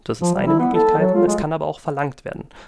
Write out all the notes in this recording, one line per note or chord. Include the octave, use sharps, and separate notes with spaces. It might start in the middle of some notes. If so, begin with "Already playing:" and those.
F3
G3
E4
B3
A4
F#3
F4
G#3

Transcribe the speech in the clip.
Das ist eine Möglichkeit. Es kann aber auch verlangt werden.